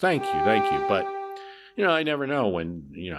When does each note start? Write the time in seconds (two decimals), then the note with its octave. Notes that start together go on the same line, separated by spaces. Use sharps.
0.19 G4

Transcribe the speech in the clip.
Thank you, thank you. But you know, I never know when you know.